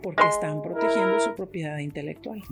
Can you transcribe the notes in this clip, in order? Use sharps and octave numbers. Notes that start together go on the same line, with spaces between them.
G#3 B4 C6
E4 A#4